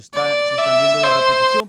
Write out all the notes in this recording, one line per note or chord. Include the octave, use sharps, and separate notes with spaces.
D5
E5
C5